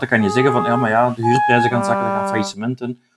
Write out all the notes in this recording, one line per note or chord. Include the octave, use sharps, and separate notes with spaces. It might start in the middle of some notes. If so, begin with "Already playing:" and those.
G#4
G#5
G3